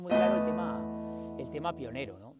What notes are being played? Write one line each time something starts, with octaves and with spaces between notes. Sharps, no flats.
E2 A3 B3 D#5 A5